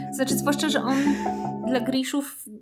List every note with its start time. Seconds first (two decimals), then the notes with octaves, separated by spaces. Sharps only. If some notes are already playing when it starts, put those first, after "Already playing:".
Already playing: C#2 C#3 F#5
0.30 C#2
0.68 A3
1.06 C#2 A5
1.26 F#5
1.44 C#3 F#5
1.63 E5